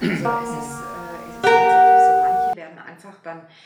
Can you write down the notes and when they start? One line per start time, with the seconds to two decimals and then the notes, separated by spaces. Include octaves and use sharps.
0.25 A#3
1.43 G4 A#4 F#5